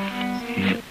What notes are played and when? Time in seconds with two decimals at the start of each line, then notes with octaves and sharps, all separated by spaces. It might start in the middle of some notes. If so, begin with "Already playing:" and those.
Already playing: G3
0.10 B3
0.40 A#3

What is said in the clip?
Hier,